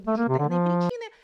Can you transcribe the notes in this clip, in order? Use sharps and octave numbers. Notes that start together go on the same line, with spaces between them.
A3
A#3
C3
D3
F3